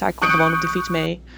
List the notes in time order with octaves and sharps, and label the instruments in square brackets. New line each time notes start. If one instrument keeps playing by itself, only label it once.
[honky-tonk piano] C#6 D#6 F#6 G6 C#7 D7